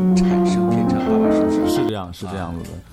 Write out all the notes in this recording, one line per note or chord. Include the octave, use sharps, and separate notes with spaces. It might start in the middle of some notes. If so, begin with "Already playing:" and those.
Already playing: F#3
F4
F4
F4
A#2
C4
A3
D#4
D#4
F4